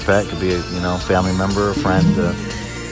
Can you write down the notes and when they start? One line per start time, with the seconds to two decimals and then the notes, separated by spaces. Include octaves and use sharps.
1.77 D4
1.87 D4
1.97 E3
2.07 G#3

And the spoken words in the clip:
pet. It could be a you know family member, a friend. Uh,